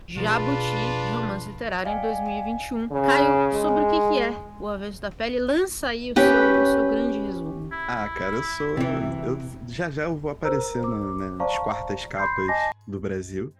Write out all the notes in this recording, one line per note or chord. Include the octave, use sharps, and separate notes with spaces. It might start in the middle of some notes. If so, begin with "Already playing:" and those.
B2 F3 D4 F4 G#4 B4
D5 D#5 F5 G5 G#5
C#3
G#3
C#4 G4 B4
E4
C3 E3
A#4 C5 A#5 E6
D6
C5 D5 F5 A5 A#5 C#6
B5 C6 G6 C7
D#5 G#5 A5 D6 A#6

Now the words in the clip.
Jabuti, de romance literário, em 2021. Caio, sobre o que, que é o Avesso da Pele? Lança aí o seu, o seu grande resumo. Ah, cara, eu sou. Eu, já já eu vou aparecer na, nas quartas capas do Brasil.